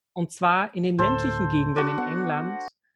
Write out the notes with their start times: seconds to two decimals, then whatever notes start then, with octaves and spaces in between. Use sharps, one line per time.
0.99 D2 A2 A4 C5
1.76 D4 F#4
1.98 B3 F#5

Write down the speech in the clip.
Und zwar in den ländlichen Gegenden in England